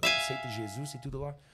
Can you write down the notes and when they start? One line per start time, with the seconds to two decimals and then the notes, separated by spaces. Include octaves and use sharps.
0.03 E5 F5 G#5